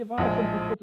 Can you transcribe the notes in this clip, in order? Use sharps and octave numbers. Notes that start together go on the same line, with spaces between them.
A#1 A2 F3 G#3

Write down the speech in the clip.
'n ware kind van God